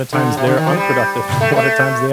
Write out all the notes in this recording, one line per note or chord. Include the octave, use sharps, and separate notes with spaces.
D3
C3
D3
D#3
F3
G3
A3
G3
A3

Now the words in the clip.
of times they're unproductive. a lot of times they